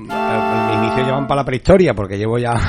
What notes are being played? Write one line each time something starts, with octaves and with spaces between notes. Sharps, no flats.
A3 D#4 G4 F5 A5